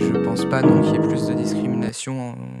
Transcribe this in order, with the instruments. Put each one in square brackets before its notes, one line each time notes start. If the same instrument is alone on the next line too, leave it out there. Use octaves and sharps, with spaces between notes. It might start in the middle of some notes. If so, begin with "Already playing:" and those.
Already playing: [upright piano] F#2 C#3 G#3 B3 [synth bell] E4 G#4
[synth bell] G#4 B4
E4 G#4
[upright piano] A1 G#2 D#3 [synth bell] D#4 F#4
[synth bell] E4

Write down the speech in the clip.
je pense pas non qu'il y ait plus de discrimination